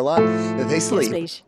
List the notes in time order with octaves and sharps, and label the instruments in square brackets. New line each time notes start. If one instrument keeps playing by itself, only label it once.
[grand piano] A2 F3 A3 A4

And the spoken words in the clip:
a lot? That they sleep